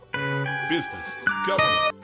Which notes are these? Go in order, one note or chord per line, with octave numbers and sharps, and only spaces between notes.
C#3 B4
G5 G#5
A#5 D6 F#6
D#5 D6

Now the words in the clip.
Business, government,